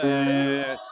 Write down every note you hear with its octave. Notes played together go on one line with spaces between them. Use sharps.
C#3